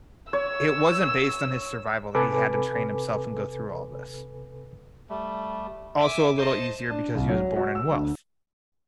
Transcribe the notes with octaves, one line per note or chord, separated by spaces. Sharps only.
C#5 E6
C3 A4 B4 G#5 B5 D6
G3 A3
E5 G#5 D6
C5 D#5 A5
D4
C2
F#3
F#4
E6
D2